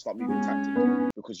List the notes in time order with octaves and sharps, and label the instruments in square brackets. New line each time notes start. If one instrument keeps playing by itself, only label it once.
[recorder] B3
[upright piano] G#3 [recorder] C#4
[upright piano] B3